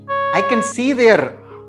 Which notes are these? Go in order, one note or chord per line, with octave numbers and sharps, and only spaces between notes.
C#5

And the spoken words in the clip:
I can see their